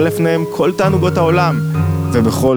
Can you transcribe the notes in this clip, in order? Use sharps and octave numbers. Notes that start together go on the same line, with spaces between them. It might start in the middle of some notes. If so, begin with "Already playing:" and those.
Already playing: G#2 F3 D#5
B5
F#2 D#3 C#6
F6
F6
F6
F#2 F3 D#6
D#6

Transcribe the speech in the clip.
לפניהם כל תענוגות העולם, ובכל